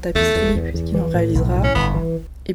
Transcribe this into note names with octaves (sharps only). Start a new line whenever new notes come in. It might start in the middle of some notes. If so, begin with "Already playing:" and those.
E2 A3
E2
E2
E2
E3
A2
B1
A2
C#4
G1 B3
E3